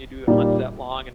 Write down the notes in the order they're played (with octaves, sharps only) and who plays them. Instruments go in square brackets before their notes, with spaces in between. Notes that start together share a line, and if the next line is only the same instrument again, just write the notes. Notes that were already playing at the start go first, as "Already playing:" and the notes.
[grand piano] A#2 G3 A#3 D#4